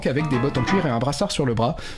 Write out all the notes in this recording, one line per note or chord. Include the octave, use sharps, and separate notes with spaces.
A#3 D#4
B2 G#3 A3 C#5 E5 A5
A2 F3 D4 B4
A#2 D#3 F3 G3 B3 B4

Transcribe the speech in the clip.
qu'avec des bottes en cuir et un brassard sur le bras.